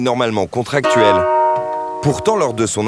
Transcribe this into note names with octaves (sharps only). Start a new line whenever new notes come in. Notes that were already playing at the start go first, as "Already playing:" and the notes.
D#4 F#4 A#4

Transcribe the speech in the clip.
normalement contractuel. Pourtant, lors de son